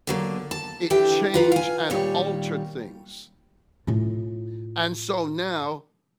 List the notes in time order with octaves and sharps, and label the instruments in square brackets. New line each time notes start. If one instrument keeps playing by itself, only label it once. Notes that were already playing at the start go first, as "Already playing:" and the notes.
[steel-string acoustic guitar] D3 F#3 A#3
A5
D3 E3 G4 E5 G5
F4 B4 A#5
F5 G#5
A#2 D#3 G3 C#5
[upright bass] A2 F4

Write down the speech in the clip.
it changed and altered things. And so now,